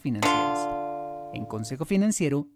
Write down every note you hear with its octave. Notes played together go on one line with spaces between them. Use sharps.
D3 F4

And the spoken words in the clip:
financieras. En Consejo Financiero